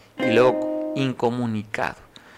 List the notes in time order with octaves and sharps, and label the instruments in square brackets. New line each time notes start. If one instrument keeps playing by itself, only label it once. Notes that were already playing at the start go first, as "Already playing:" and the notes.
[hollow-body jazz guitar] C4 F4 C5 [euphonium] D#4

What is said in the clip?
y luego incomunicado.